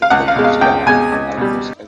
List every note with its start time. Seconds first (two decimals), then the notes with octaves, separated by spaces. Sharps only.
0.02 F5
0.10 C#2 F#5
0.28 F5
0.36 B2 G#3
0.44 F5
0.61 C#2 G5
0.86 B2 G#3 G#5
1.12 C#2
1.37 B2 G3